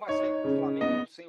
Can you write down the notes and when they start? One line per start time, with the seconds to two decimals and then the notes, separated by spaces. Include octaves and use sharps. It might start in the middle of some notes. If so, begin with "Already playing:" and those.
0.08 D#4 C#5
0.44 C#3
0.81 B3 D#5